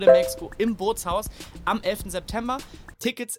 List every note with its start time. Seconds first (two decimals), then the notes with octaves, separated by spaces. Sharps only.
0.07 C5 E5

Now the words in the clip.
dem Mexiko im Bootshaus am 11. September. Tickets